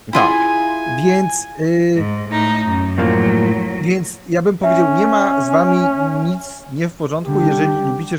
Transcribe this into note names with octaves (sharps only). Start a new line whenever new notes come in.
E4 F4 G#4 G#5
G#2
A2 D#4
F#2
A2 F3 F#3 A#3
C#4 E5
D3 G3 G4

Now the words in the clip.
Tak. Więc więc ja bym powiedział, nie ma z wami nic nie w porządku, jeżeli lubicie